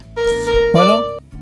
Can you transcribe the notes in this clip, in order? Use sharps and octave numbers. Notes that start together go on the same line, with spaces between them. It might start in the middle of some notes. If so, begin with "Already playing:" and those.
A#4
A#4
D5